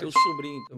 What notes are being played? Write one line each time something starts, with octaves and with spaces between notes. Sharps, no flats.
C6